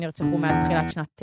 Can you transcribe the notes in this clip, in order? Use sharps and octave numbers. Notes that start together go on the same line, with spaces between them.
D3
E2